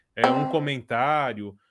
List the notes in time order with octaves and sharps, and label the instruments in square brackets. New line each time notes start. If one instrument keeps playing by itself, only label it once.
[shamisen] C4